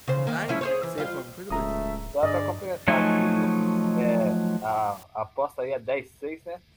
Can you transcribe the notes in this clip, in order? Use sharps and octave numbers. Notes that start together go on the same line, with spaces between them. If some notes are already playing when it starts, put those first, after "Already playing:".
C#3 C5
D#3 A#3
F3 C#4 E4
G#4 C5 C#5
E3
G3 F4
D1 C#2 A3 E5 A#5 D#6
G2 D3 G#4 D5 D#5
F3 F#3 A3 D#4 G#5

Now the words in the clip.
o Nine... Você ia falar alguma coisa, Luiz? Só pra complementar que Opa, é, a, a aposta aí é 10-6, né?